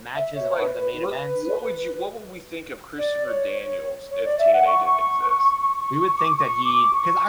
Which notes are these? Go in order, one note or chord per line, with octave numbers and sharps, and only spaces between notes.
E5
C#5
C#5
B4
B4
D5
C#5
C#5
C#5
D5
E5
F#5
C#6
C#6
C#6
D6
C#6
D6
C#6